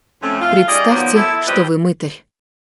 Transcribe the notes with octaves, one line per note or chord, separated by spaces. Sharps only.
F2 A3 C#4
F4
G3 G#4 D5 D#5
D#3 F3 F#3 A#3 B3
E4 A4
F3 G3 C4 G4 B4 D#5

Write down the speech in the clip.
Представьте, что вы мытарь.